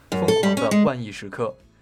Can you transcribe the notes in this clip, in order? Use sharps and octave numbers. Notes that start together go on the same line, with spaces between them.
F#2
A4
G3
C#4
G#3